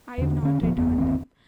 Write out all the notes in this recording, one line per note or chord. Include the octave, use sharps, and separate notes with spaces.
E2 D3
D3 C#4
D1 A#2 F3 B3
F#1 E2 B3
G1 D#2 C4